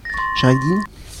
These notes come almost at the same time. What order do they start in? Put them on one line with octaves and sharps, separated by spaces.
A#6 A6 C#6 C6